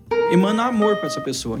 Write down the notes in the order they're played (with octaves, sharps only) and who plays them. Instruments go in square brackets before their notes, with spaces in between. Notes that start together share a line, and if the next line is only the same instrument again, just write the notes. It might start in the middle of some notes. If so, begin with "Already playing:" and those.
[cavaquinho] A#4
D#5
D#5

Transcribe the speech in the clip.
emana amor para essa pessoa.